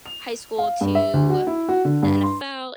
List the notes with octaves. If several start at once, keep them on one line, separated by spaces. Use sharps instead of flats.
F7
F5
G2
E5
D2
F#4
E4
F#4
D3
G2
C6